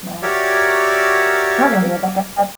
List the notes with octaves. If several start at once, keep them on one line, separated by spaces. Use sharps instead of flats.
F#4 G4 A#4 C#5 D5 E5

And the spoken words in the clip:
meg, nagyon érdekes, hát